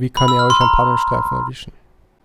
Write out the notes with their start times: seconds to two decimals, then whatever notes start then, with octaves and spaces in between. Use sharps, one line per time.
0.17 B5
0.28 E6
0.39 F6
0.50 C6
0.61 A#5